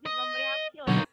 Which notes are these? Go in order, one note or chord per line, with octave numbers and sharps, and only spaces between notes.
D#5
B2 D3 F#3 D#4 C#5